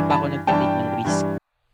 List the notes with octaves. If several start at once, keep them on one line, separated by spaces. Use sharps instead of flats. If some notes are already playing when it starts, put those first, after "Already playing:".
Already playing: G2 E3 G3
A5 B5
G2 E3 G3 G5 A5
G2 E3 G3